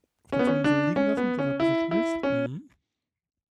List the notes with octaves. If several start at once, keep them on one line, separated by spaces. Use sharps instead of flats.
C#4
B3
C#4
D4
C#4
B3
C#4
E4
E4
C#4